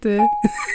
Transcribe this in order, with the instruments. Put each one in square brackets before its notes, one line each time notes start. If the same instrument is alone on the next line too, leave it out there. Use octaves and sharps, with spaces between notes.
[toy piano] G#5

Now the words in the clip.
du